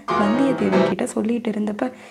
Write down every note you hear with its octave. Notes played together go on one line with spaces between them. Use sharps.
F1 F4 F#4 G#4 C6 D6
D#4 C#5
D#3 E3
D2
C3 E3 F#3 G3 A3 C4